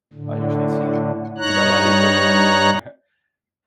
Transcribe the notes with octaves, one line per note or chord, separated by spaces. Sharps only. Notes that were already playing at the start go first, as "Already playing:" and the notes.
A2 D3
G2 D#4 C#5 A#5 F#6